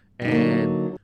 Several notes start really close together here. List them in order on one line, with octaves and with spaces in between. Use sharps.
G3 D#4 D3 A#3 F#3